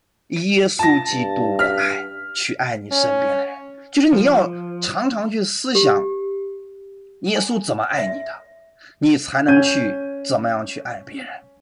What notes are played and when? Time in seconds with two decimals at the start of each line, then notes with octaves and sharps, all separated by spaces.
0.79 F4 A5 A#6
1.09 G2
1.59 F6 B6
2.91 C#4
4.13 F3
5.75 G4
7.36 G#5
7.98 E5
9.48 C#4 G6 G#6 D#7